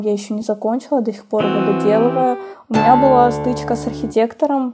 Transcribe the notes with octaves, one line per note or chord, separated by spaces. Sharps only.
E3 C4 F#4
G4
D2 D3 A5